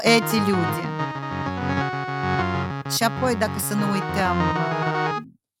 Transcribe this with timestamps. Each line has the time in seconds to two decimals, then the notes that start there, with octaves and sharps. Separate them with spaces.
0.06 D#3 F4
0.22 D#3
0.30 G#4
0.37 G#2
0.53 G#2 F#4
0.63 D#4
0.69 D#3 F4
0.84 D#3
0.99 C#3 D#4
1.15 C#3
1.22 D#4
1.31 F#2
1.46 F#2 C#4
1.57 C#3 B3
1.69 C#4
1.77 C#3 F#4
1.93 C#3
2.08 C#3
2.23 F#2
2.38 F#2 F4
2.54 C#3
2.70 C#3
2.85 C#3
3.01 C#3
3.16 F#2
3.32 F#2
3.47 C#3
3.63 C#3
3.78 D#3 G#4
3.94 D#3
4.01 F#4
4.09 F2
4.25 F2 F4
4.40 D#3 D#4
4.55 D#3 F#4
4.71 D#3 G#4
4.82 F#4
4.86 D#3
4.94 F#4
5.06 G#4